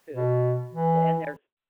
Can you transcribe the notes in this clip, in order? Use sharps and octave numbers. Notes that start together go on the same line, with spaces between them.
B2
E3